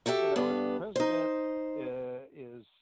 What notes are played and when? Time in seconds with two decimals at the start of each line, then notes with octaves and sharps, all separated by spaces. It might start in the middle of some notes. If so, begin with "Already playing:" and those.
0.06 F#4 G4 A4 E5
0.36 G2 B3 D4
0.96 D#4 C5